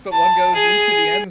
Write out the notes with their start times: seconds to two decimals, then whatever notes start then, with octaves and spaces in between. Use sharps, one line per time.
0.12 A5
0.55 G#4